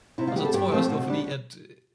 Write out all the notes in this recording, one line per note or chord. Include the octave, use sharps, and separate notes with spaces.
C3 E4
F4
G3 B3 G4
A4
G2 G4
F3 A3 C4
B2
G3 D4